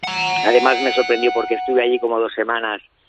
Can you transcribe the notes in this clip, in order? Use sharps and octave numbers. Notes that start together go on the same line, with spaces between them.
F#5 A#5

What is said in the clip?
Además me sorprendió porque estuve allí como dos semanas